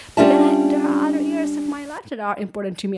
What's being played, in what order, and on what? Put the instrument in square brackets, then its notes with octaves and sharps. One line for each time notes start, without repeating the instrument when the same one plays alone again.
[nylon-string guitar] G3 C#4 D4 F4 E5 A5